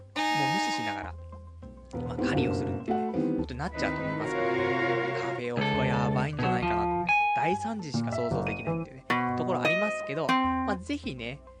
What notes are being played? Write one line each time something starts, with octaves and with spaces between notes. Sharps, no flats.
D#4 G#5
E1 B3
G#2 B3 C4 E4 G4
F#1 G2 B2 F#3 A#4 E7
A3 F#4 F#5
D#3 E3 G3 B3 C4
D#3 C4 D#4 E4 B4
C3 F4 F#4 A#4 C#5 F5
C#2 A4
B2 F#3
F3
G#5
A#2
E5
F#1
D#7
E3
B2
D#5
C4